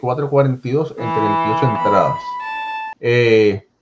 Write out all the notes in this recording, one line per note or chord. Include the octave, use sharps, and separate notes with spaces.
E3
B5
A5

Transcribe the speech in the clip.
4.42 en 38 entradas. Eh,